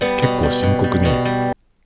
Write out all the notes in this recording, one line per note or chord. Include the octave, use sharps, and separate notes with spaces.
G3 B3
B2
G3
B2
G3
B2
G3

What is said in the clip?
結構深刻に、